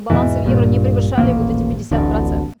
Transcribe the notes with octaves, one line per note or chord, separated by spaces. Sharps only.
E2 G#2 B2 E3
A#1 G2 A#2
D#1 A1 A#2 A#3
D1 A1 D3